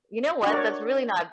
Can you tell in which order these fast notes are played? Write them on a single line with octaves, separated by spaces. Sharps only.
F#4 D4 A#4 D5 C#5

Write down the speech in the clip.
You know what? That's really not